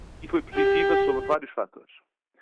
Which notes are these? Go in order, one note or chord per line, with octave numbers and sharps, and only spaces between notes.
G4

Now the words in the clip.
E foi positiva sobre vários fatores.